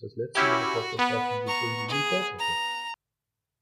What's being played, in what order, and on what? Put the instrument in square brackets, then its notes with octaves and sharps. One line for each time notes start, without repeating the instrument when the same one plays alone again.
[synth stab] C#4 E4 G4 [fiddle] F#4
[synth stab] B3 [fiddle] B4
[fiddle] A#5 C#6
G#4
A#5